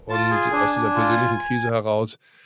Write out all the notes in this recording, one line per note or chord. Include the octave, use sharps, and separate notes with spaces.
F4 A5
G#4 G#5
D4 G#5
D4
F4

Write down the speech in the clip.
Und aus dieser persönlichen Krise heraus